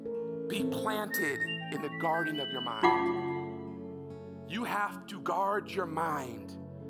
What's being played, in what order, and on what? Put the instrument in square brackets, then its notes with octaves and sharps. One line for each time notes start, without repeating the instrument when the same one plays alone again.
[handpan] A#4
C4
[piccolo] A#6
F7
G5
C#6
B6
G6
F#7
[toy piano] D#4 F4 F#5 D6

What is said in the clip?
be planted in the garden of your mind. You have to guard your mind